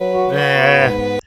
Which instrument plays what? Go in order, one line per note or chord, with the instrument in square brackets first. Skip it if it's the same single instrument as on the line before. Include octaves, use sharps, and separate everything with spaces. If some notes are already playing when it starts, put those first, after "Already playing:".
Already playing: [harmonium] F#3 [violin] B4
[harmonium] F#4
[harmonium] F#4 [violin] B4
[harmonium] B3
G#2
B3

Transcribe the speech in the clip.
Eh,